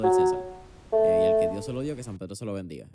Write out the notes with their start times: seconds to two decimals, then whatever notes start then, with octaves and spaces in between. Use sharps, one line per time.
0.03 F#3
0.93 A3